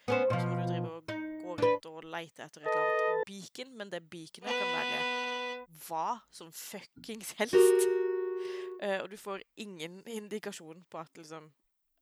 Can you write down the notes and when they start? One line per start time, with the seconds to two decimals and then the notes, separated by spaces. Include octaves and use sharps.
0.08 B3 C#4 C5
0.30 B2 F3
1.08 D#4
1.58 D4 B4
2.66 A4 B4 D#5 A5
4.43 B3 B4
7.53 F#4 G4 A#4